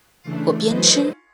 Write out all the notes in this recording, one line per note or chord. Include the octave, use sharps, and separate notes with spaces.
C#3 E3 A3 D4
E3 F#3 A3 B4 C5 D#5